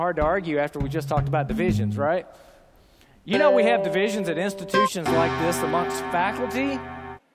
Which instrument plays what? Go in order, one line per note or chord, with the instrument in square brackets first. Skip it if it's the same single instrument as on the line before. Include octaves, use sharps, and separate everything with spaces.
[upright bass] D#4
C#3
C#3
A3
G#2
[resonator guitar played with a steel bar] G3
C5
[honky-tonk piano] E2 C3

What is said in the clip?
hard to argue after we just talked about divisions, right? You know, we have divisions at institutions like this amongst faculty